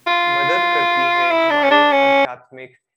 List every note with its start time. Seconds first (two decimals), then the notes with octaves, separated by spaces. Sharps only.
0.07 F4
1.30 E4
1.50 D4
1.63 C#4
1.71 D4
1.91 C#4